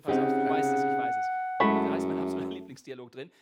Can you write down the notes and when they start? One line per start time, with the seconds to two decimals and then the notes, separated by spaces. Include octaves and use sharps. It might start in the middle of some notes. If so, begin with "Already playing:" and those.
0.08 C#3 C4 D#4 G4 F#5
1.60 F#2 G#3 A3 E4 F#4 B5